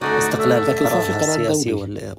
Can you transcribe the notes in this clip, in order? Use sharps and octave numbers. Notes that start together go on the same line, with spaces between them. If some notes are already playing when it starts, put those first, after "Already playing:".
D3 A3 C#4 D#4 F#4 D5
A4 E5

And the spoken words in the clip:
استقلال لكن صار في قرار السياسي دولي.